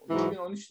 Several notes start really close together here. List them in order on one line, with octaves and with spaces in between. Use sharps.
E3 G#2 F#3